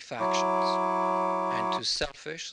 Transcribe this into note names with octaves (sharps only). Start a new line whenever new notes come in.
F#3 E4 C#5 D6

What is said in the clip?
factions and to selfish